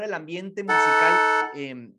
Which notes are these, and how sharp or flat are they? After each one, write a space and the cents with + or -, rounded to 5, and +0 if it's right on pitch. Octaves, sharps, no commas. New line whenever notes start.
D#4 +20 A4 +0 F#5 +0